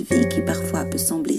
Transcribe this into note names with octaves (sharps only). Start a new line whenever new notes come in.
F#2 F3 G4 C#5 A#6 C#7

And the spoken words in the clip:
vie qui parfois peut sembler